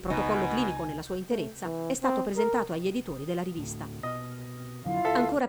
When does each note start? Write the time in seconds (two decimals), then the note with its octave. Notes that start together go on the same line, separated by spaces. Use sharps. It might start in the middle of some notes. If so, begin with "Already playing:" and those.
0.10 C#2 B2 D#4 G#5
1.29 A3
1.65 E3
2.03 C4
2.37 A#4
3.57 D2 A2
4.03 B2 D#5
4.85 F2 D3 F#3 E4 F4 F5
5.05 D2 A4 E5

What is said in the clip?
protocollo clinico nella sua interezza è stato presentato agli editori della rivista. Ancora